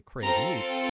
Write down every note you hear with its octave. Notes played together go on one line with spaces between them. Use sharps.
C4 F4 A4 A#5